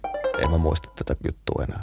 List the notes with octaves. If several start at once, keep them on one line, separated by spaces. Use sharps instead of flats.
G5
D5
C5
A#4
B5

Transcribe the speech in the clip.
en mä muista tätä juttua enää.